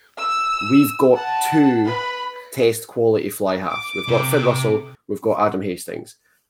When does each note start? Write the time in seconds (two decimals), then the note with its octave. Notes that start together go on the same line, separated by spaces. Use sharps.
0.18 E6
1.15 F#5 A5
1.85 B4 B5
3.69 D6
4.08 C3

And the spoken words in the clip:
we've got two test quality fly halves. We've got Finn Russell, we've got Adam Hastings,